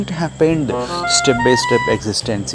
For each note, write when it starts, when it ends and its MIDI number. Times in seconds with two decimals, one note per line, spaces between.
0.69 0.84 47
0.88 1.03 53
1.03 1.36 77
1.39 1.59 82
1.63 1.93 83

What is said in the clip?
it happened. Step by step existence